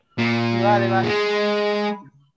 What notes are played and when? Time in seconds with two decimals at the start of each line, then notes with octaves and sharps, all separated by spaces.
0.18 A#2
1.04 G#3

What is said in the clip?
Igual, igual.